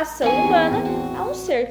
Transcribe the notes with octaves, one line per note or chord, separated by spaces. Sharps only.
E2 D#3 C4 C#5 G#5
F#4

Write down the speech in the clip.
ação humana a um ser